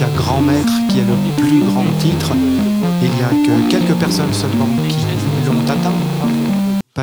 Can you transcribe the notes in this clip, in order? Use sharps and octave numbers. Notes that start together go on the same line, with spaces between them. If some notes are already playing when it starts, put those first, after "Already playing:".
Already playing: D3
F2
D4
A#3
G3
D3
D4
G3
D#3
F2
C4
G#3
F3
C3
D4
A#3
F3
G2
G#2
A#3
D#3
G#2
D3
A#3
F3
D3
A#3
G3